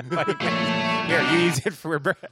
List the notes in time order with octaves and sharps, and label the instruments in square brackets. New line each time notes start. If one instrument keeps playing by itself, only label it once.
[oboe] E4
[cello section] A#2 D3 F3 [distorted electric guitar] A3 [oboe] C#5
[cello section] G3
[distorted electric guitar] B2 D#4 [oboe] D4